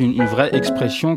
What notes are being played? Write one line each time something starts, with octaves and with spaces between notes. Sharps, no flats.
B4 G#5 F#6 B6
F#1 G#4 B4 G#6
C4 E5